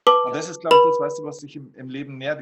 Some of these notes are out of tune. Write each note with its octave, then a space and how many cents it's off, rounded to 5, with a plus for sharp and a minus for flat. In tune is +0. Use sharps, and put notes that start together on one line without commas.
B4 +0 A5 +0 D6 +0
B4 -35 B5 +0